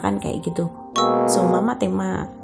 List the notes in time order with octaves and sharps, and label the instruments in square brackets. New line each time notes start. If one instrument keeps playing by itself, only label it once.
[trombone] B2 [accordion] G#3 A#3 [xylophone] C#6 E6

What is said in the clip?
kan kayak gitu. So mama tema